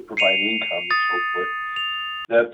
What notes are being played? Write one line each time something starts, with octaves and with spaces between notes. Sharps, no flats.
C7 C#7 D#7 F7
D#6 A6
F7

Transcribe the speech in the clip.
provide income and so forth. that